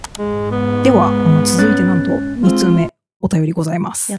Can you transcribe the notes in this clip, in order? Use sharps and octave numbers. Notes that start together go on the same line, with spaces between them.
G#2 G#3
B3
C#4 F#6 A6
G#3 C4 F4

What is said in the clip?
では、あの、続いてなんと2通目お便りございますや。